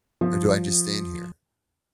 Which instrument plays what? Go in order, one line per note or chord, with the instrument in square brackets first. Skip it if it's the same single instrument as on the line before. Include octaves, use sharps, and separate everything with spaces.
[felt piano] F3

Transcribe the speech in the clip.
Or do I just stand here?